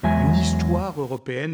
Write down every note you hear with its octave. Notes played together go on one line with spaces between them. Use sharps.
E2 F#3 G#3 E5 G#5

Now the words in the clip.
une histoire européenne